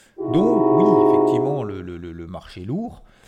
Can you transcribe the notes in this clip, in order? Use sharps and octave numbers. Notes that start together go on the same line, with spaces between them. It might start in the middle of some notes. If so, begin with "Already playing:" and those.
C3 D#4 E4 F#4 G#4